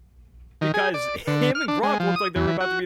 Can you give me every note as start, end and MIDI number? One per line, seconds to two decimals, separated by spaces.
0.61 0.72 51
0.74 0.89 68
0.94 1.16 74
1.27 1.51 50
1.55 1.65 89
1.68 1.79 62
1.83 1.98 56
2.00 2.15 53
2.16 2.28 87
2.36 2.46 40
2.47 2.57 52
2.60 2.79 66